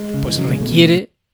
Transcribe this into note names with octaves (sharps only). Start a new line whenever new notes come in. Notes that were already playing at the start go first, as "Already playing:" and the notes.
Already playing: G#3
C#3
E3
C#3 F#3
G#3
B2 A3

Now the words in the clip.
pues requiere